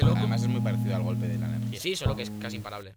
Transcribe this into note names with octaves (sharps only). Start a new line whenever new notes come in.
A#2 F3 G#3 B3
G#2